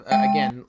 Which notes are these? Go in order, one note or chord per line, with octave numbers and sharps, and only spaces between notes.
G#3 G5